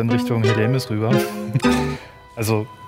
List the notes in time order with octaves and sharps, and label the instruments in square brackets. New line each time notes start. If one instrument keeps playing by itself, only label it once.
[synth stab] B3
G4 B4 D#5
G#3 F4 C5
D2 D3 B3 G4 A5 D#6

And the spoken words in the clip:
in Richtung Helemis rüber. also,